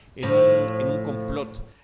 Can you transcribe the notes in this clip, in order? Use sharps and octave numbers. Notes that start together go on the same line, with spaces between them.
A2 F3